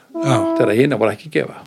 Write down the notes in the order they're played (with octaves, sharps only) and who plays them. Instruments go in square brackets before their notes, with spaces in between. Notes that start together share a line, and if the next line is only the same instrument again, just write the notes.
[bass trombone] E4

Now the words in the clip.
Já, þegar hina voru ekki gefa.